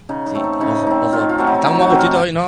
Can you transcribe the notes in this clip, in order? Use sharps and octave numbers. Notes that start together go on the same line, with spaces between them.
C#3 D#4
D#4
A3 C4
D#4
C#3 D#4
A3 C4 D#4
D#3 F4
F4
F#3 A3 C4
D#4
D#3 D#4
F#4
F#3 A3 C4
A#4